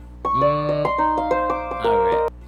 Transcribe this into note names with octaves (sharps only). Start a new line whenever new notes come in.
C#6
D5
D#5
C6
D#4
F5
C5
D6
D6
A#4
D#5